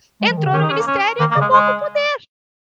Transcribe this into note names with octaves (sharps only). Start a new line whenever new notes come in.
G#3
F3
D#3
C#3
D#3 C#4
D#4
C#4
A#3
C#4
D#3 A#3
A#3
C#3
G#3
G#3